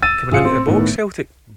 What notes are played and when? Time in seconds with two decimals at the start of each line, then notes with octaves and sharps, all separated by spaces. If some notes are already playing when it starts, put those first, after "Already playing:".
0.02 E6 A6 D#7
0.31 A1 F4 G#4 F5 C#7
0.45 C4
0.67 A2 D#3 B3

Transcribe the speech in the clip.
coming into the box, Celtic.